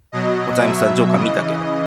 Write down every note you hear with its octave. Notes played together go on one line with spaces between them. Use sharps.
B2 F#3 D#5
B2 F#3 E5
C#3 E3 D#5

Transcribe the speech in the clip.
おたみさん、ジョーカー見たけど。